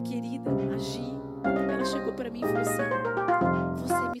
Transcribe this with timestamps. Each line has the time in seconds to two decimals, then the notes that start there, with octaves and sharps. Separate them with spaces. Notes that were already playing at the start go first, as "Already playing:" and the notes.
Already playing: A#2 F3 A#3
0.46 C#2 C3 G3 C4
1.44 C2 C3 G3 C#4 F5
1.56 D#5
1.69 C#5
1.81 C5
1.93 D#5
2.42 A#2 G#3 D#4 G4 D#5
2.55 F5
2.67 D#5
2.79 C#5
2.91 C5
3.05 A#4
3.17 G4
3.28 F4
3.41 F1 F2 C3 G3 C4 F4
3.90 F4